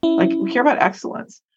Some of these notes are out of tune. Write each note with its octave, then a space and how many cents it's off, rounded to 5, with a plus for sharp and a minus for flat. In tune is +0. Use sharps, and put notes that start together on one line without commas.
C#4 +0 E4 +0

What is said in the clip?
Like we care about excellence.